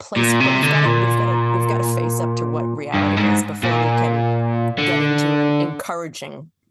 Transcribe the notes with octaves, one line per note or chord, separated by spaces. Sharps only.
A#2
C3
D3
A#2
G2
G#2
A#2
D3